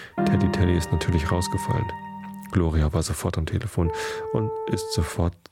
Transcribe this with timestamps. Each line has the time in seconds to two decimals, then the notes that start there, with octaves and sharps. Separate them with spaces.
0.18 G2 D#3 F#3 G3 F4 A#5
3.84 A4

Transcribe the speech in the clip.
Teddy Teddy ist natürlich rausgefallen. Gloria war sofort am Telefon und ist sofort